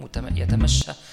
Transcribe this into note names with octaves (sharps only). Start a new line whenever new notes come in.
C4
F2
A2
C2